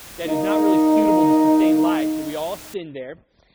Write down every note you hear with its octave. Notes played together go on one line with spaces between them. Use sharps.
G3 A#3 D#4